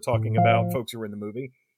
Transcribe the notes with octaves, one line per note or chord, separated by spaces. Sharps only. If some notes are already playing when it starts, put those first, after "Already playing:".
A2
F3 F5